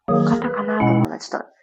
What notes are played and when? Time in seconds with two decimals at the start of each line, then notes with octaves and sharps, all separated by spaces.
0.08 D#3 F#3 A#3 G#4
0.34 A#4
0.44 B4
0.80 B2 G#3 C#4 E4 F#5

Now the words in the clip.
肩かなと思うのはちょっと